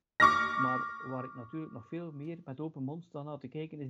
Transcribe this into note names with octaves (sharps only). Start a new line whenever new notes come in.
C#6 D6 F6 A#6